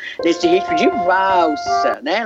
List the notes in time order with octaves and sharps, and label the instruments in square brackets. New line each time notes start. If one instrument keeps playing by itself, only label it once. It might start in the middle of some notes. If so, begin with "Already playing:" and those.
[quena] F4 [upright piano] C5
[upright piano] F5
F5
F5
F5
[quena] G4 [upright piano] F5